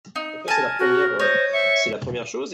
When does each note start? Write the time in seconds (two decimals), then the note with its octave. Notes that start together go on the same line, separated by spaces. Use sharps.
0.16 D#4
0.48 A#4 G#5 A5
0.79 F#4 A#4
1.20 C5 C#5 D#5
1.53 E5 C#6